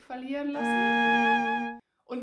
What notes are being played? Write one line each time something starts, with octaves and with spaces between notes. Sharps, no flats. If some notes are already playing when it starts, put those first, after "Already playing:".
A#3 G#5